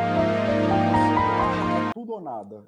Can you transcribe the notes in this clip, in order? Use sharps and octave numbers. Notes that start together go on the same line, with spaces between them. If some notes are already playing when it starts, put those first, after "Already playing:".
Already playing: G#2 F3 A#3 D#4 F5
E5
D5
G5
A#5
B5
C6
C6